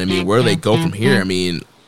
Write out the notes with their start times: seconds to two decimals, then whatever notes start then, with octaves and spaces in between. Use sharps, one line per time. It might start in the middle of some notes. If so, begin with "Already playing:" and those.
0.10 F3
0.42 E3
0.74 E3
1.05 G3